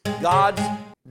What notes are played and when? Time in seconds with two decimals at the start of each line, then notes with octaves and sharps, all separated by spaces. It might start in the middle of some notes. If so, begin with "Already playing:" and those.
0.05 G#3
0.31 C#3
0.57 G#3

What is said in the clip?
God's